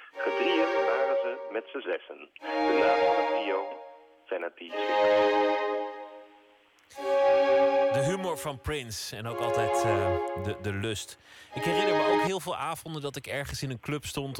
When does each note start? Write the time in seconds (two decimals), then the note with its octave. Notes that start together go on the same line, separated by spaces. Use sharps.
0.18 G4 A#4 C#5
2.45 D#4 A#4 C#5 F5 G#5
4.72 D#4 G#4 C5 D#5
6.99 C#4 G4 C#5 G#5
9.27 F4 G#4 C#5
11.54 D#4 G#4 D#5 G#5